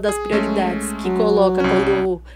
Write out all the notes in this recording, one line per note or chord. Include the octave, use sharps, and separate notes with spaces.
G#4
G#3 A3 C#4
F#3
C2 C#4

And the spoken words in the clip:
das prioridades que coloca quando